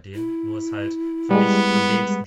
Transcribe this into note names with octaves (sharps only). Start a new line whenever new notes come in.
E4
G3 G#3 B3